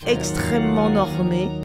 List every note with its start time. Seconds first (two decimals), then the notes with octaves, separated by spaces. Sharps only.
0.01 D#2 D#3 F#3 A#3 F4 C6
0.14 A#5
0.27 F#5
0.40 F5
0.52 F#5
0.78 G#5
0.85 F#5
0.94 G#5
1.03 D#2 D#3 F#3 A#5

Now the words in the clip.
extrêmement normé.